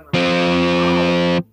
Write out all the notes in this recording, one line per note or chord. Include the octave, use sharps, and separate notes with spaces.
F3 C4